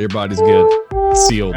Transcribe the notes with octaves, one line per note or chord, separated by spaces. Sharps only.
A4
G4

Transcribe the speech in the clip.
Your body's good. It's sealed.